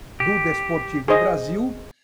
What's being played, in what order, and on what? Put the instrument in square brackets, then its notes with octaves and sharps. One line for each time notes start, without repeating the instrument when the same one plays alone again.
[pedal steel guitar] G4
[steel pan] G#4 C5 D#5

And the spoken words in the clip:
do Desportivo Brasil.